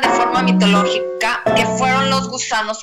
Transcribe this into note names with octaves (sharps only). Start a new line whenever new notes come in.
A#3 E4 F#4 C#5 F#5 A#5
F#3 D#4
F#4 C5
B1 A#2 A3 A4 E5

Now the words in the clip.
de forma mitológica que fueron los gusanos